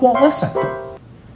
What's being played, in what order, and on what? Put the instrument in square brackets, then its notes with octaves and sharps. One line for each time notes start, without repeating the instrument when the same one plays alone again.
[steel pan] C#5 E5 F5 G5 C6 C#6
G4 A#4 C5 E5 B5 C#6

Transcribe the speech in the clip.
won't listen.